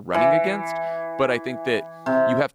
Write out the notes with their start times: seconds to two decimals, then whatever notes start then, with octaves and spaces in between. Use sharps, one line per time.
0.14 E3
2.06 C3